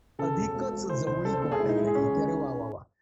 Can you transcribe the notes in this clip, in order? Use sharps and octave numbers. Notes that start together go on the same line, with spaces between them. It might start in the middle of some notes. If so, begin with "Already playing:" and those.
C#3 A4
E1
G#1
G#1
E3 C5
C2 C5
C#3 A4
C5
F#1 A4
G#4
G#3 E4
D#4
G#3 E4
G#4
C#2 C#4
C#2
D#3
D#3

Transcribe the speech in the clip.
अधिकच जवळीक वाटायला लागली की अरे वा वा वा.